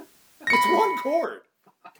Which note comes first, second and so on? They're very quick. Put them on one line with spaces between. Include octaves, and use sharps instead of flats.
A#6 C#7 B5